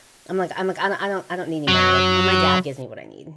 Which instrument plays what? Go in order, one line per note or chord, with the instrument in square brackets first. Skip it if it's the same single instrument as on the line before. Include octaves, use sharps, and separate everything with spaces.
[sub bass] F#2 [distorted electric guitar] F#3